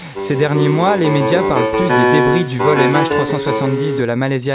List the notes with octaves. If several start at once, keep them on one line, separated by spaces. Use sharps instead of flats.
G2
G2
F#2
A2
G2
A2
A2
F#2
G2
A2
A2
B2
G2
B2
E3
D3
C#3
A2
C#3